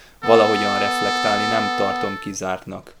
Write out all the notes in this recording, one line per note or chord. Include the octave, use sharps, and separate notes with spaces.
B3 A4